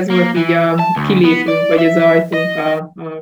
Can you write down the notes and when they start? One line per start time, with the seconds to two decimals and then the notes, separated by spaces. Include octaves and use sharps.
0.10 A#3
0.37 E3
0.79 A5
0.96 D2
1.25 B3
1.48 D5
1.78 E5
2.34 D#5